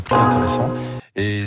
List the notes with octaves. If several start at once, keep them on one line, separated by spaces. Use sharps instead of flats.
B2 D#4 G#4 C5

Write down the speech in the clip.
prix intéressants. Et